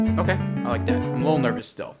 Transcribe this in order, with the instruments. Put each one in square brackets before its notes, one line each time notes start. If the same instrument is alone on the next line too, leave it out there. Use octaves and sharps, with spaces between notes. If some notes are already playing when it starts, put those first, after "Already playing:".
Already playing: [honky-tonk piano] A3
[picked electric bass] F#2
C#3
G3
C#4
F#2
[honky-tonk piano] B3 [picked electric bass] D4
[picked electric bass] C#3
E3
B3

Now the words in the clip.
Okay, I like that. I'm a little nervous still.